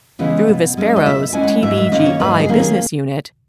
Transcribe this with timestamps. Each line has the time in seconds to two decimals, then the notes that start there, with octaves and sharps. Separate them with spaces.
0.19 C#3 E3 G#3 B3
0.49 B2
0.77 G#3 C#4 E4
0.96 D#5
1.05 B2 E5
1.33 G#3 C#4 E4 G#5
1.43 F#5
1.63 G#2 E5
1.78 E5
1.91 D#3 A#3 C#4 D#5
2.05 C#5
2.20 G#2 B4
2.40 G#4
2.49 D#3 A#3 C#4
2.59 G#4